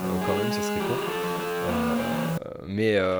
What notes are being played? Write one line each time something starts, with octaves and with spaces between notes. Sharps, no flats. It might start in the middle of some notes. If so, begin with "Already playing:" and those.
Already playing: F#2
G#4
G#3
G#4
F3 G4
G#4
A4
F3
A4
A#3 B4
C5
E3